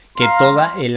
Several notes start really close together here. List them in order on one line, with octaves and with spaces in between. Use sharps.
C6 F5 A#5